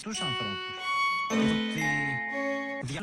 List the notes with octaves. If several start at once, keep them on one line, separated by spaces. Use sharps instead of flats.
F#4 F#7
C#6
A3 C4 B4 D#5 C#7
F4 G#5 A#6 C7
C#4 C#5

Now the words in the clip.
στους ανθρώπους. Και ότι για